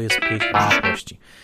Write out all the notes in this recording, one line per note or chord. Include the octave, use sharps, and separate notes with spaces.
F#4 B4 C#5 F#5
E4 G4
E4 F4 D5
G#2 D3 E3 A3 F4
B3 C#4 E4 A#4 D5 A5
A3 G4 C5